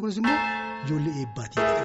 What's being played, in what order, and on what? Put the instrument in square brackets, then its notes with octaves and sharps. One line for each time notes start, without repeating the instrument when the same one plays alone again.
[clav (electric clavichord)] A3 C5 [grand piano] G#5 A#5 A6
[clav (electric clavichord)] A3 [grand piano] E4 G#4 A#4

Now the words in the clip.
kunis immoo ijoollee eebbaatii kan